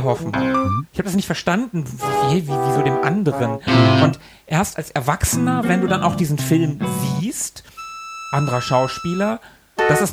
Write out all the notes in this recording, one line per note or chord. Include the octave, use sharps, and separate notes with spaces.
G#4
E3
C2 C4
D6
E2 G2 G#4
B3 E4 G4
C#3
C3 F3 E4 F4
A#2 E3
A#3 C4 F#4
D2 G2 F3 D5
C3
D2 G#2 F#3 F#4 B4
E6
F#4 A4 D#5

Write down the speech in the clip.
Hoffmann. Ich habe das nicht verstanden, wie, wie, wieso dem anderen. Und erst als Erwachsener, wenn du dann auch diesen Film siehst, anderer Schauspieler, dass das